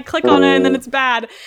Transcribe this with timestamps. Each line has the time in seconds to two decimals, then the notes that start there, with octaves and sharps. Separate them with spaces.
0.23 B2
0.30 G2
0.36 F#2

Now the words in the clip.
click on it and then it's bad?